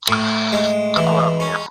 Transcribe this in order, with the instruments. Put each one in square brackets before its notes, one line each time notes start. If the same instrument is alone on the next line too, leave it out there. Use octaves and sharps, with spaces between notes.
[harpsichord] A2
G#3
E3
C#4